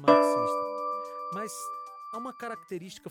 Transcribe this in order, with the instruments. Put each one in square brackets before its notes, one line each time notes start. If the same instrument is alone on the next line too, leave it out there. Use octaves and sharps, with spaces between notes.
[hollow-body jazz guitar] D4 E5 [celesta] B4 D5 B5 [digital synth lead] D6